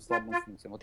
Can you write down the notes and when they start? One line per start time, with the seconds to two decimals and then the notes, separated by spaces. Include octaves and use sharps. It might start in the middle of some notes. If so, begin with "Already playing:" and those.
0.11 F4
0.32 F4